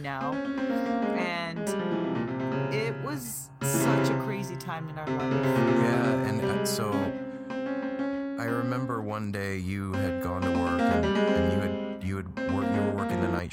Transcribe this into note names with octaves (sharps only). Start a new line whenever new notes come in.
C4
C#4
C#4
C4
A#3
A#3
G#3
G#3
G3
F3
E3
C3
A#2
C3
C3
C#3
C#3
E3
C3
C#3
C3
C3
C3
C#3
C3
A#2
C3
A#2
C3
C3
G3
G#3
C#4
C4
C4
C#4
C4
C#4
C4
C4
C4
C4
C4
A#3
G#3
G3
G#3
C4
C4
C4
A#3
G#3
A#3
F3
E3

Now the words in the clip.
now. And it was such a crazy time in our life. Yeah, and uh, so I remember one day you had gone to work and and you had you had work you were working the night